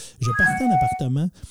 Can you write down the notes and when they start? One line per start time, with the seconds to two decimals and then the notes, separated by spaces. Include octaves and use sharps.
0.25 D#6
0.36 G#6
0.47 F#5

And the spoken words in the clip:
je partais en appartement